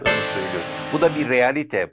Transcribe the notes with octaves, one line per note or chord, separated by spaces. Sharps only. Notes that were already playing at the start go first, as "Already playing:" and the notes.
D#3 C4 D4 A4 C5